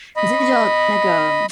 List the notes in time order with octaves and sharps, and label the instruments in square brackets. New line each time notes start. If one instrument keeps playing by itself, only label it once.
[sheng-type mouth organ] D#5 B5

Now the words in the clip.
可是就那个